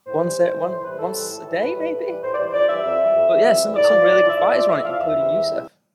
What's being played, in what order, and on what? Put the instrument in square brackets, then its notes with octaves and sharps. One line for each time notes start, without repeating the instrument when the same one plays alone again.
[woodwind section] A2 C5
E3 G3
A2
E3 G3
A2 C5
E3 G3 B4
A2 A4
E3 G3
A2
E3 G3
A2 B4
E3 G3
A2
E3 G3
A2 C5
D5
E3 G3 C5
F2 D5
E3 G3 E5
F2 E5
E3 G3
F2
E3 G3
F2
E3 G3
A2 D5
F3
A2
F3
E5
A2 D5
E5
F3 D5
A2 E5
F3 F5
E2 E5
C3 E3 G3
E2
C3 E3 G3